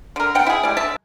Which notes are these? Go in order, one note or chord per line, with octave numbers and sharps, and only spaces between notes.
D3 A#4
B2 F#5 G5
E4 G#4
G3 D5
D3 E5 A5